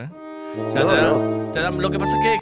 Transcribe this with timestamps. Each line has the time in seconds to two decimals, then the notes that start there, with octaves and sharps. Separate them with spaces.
0.13 D#4 G4
0.56 A2
1.55 D2
2.01 A5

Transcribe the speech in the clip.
¿eh? O sea, No, te da- no. te dan- lo que pasa es que